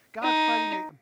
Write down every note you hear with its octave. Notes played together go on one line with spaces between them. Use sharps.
D#4